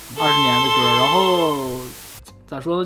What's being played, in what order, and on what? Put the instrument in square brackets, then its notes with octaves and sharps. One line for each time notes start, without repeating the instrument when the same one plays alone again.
[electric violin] A4 C6